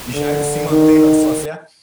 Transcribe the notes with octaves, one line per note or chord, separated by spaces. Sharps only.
D3
D#3